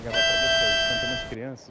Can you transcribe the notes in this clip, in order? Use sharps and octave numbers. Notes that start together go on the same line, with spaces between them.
E5 G6